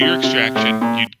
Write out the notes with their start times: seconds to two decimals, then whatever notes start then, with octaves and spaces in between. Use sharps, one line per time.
0.01 C3
0.23 C3
0.56 A2
0.81 A#2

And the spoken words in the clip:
your extraction you'd